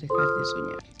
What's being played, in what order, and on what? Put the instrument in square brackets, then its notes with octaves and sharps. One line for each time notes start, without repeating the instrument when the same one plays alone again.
[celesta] F4 A4 C5 C6 D#6
F6